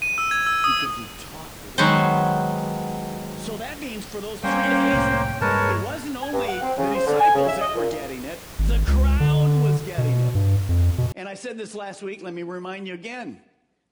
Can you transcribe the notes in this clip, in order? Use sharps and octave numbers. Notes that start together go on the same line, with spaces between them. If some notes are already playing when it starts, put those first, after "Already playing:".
D#7
E6
G#6
E6
D#6
D#3 F#3 G#3 B3 C5
G3 A#3 C#4 C5 G5
C2 A2
G2 G3 G#3 A#3 A#4 B4 C#5 A5
G#5
G2
F#5
C4
C#3
C5
D3
G#5
C#3
E5
D#5
A#2
G#1
C#2
D3
B2
G2
F2
B2